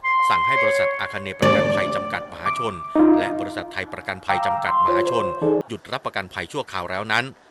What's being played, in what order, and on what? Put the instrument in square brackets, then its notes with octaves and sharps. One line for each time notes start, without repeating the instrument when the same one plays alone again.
[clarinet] C6
C#5
[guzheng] D5
[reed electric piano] D6
D#4 F4
F5 G5 A#5 D6 E6
C6
F4 C5 C#5
C5
E3 D#4 G#4 A4 D5